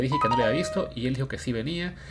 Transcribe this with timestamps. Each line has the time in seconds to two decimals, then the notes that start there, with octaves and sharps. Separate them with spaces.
0.12 B5
0.21 D#6
0.31 A#5
0.41 D#5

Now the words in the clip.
dije que no le había visto y él dijo que sí venía